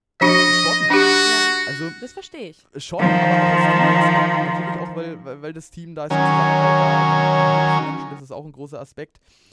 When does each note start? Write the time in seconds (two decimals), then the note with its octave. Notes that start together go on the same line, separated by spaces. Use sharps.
0.21 F3 D4 F#4 D#5
0.90 D4 F#4 G4
2.98 D#3 F3
6.10 D#3 F#3 C#4